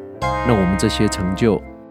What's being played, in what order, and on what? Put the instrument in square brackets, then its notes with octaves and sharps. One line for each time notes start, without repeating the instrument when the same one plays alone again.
[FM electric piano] C2 F5 C7 [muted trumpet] D#4 [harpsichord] C5 G#5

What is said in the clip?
那我们这些成就，